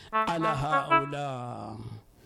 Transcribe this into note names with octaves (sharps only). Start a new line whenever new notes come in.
A3
A3
C#4
E4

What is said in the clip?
على هؤلاء.